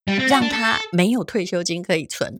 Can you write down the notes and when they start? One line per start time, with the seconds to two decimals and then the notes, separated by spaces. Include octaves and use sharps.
0.08 G3
0.19 C4
0.30 F#4
0.42 D4
0.53 A4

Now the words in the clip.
让他没有退休金可以存。